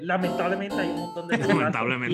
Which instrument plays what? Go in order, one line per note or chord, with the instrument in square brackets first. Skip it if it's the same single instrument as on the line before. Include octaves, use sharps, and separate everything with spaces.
[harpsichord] D#2 C#3 F3 F#3 E5 F5
E2 D#3 E3 A#3 D4 C5
A4
C3 F#3 D4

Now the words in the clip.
lamentablemente hay un montón de. casos. Lamentablemente.